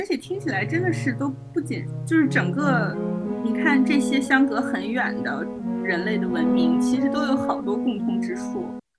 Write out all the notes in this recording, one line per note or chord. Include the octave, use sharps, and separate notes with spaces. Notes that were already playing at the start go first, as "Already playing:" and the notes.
A#2 C#3
B2 D#3
C#3 F3
D#3 F#3
F3 G#3
G#3 B3
A#3 C#4
G#3 B3
F#3 A#3
G#3 B3
A#3 C#4
G#3 B3
F#3 A#3
G#3 B3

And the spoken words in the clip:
而且听起来真的是都不仅就是整个，你看这些相隔很远的人类的文明，其实都有好多共通之处。